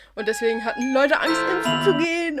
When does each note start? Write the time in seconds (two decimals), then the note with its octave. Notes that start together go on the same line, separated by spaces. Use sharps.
0.19 G#5
0.81 D7
1.26 E4 F4 A4 C5 A#5 E6 G6 B6
1.65 D#3 A#3 B3 E5 B5 F7 F#7